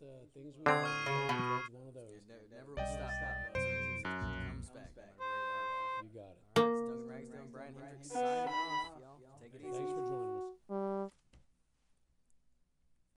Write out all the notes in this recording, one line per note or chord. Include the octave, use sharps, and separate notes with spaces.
D3 C4 D#6 G#6 C7
C#6 F6 D#7
C#3
B2
B1 G3 D5 D#5 G5
A6
F2 B2 F#3 C5 D7
F#2 F#6
B1 F2 A#2
C5
A#3
B3
B5
F#4
G3